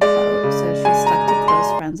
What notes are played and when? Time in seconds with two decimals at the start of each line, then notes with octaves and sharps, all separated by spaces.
0.01 G#3 D5
0.43 C#3
0.85 G#3 G#5
1.07 A#5
1.28 G#3 A#5
1.48 C6